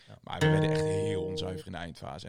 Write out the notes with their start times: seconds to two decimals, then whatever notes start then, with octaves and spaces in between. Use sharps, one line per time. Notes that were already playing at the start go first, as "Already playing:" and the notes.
0.41 D#3